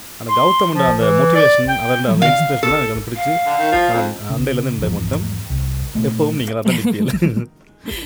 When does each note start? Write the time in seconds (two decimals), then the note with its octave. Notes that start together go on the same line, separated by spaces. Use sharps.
0.28 C6
0.72 F3
0.97 E3
1.35 D5
1.68 G5
2.22 F5
2.63 A4
3.16 F5
3.46 D3
3.59 D#3
3.72 F3
3.93 F2
4.30 C#3
4.82 E2 G#2 F3
5.50 C2
5.95 A#2 G#3 A3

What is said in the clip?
ஆனால் கௌதம்ன்ற அந்த மோட்டிவேஷன் அவரோட அந்த இன்ஸ்பிரேஷன் தான் எனக்கு வந்து பிடிச்சி நான் அண்டையிலேருந்து இண்டை மட்டும் எப்பவும் நீங்கள் அதான்